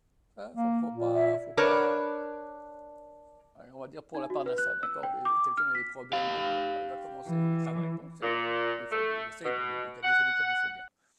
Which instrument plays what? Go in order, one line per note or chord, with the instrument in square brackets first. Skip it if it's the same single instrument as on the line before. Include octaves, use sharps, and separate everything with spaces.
[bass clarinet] A#3
A#2
[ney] E5
[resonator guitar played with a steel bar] D4 A#4 B4 C#5 D5
[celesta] D#4
F#4
B4
F#6
E6
G5
D6
F6
B6
[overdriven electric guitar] G4 F5
[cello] E3
[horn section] A#2
A3
B2
F#5